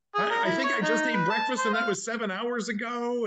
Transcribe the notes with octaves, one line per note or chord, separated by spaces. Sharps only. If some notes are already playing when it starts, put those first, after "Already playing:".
G#4
A#4
E4
C#5
D#4
B4
A5
C5
F5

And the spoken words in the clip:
I, I think I just ate breakfast and that was seven hours ago.